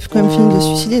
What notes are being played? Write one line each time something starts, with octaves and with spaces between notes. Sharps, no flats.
D#3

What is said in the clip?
quand même fini de se suicider.